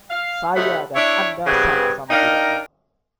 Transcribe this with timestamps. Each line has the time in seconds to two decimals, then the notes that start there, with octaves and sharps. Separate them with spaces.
0.10 F5
0.56 C3 A3 D#4 C#5 F#5 B5
0.95 D4 E4 C#5
1.46 G2 C#3 B3 C4 F#4 B4
2.10 D4 D#4 A#4 F5 G5 A#5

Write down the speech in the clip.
saya dan Anda sama-sama tidak tahu.